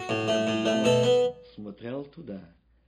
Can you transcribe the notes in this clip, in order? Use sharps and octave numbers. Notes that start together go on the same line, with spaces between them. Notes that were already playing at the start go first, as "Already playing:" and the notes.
Already playing: F#4
A2
A3
A2
A3
B2 A4
B3